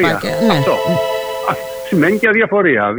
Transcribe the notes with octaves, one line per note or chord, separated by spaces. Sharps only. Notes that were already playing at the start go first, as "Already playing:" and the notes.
A4 C5 E5 B5